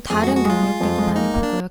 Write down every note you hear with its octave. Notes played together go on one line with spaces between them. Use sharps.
F2 G#4
F#4
G#3
F#4
G#3 F4
G#3
F2
G#3
A#3 D#4
A#3
D4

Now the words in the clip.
다른 경력들도 많이 보고요.